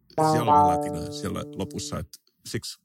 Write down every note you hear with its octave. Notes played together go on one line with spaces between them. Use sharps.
D#3
D3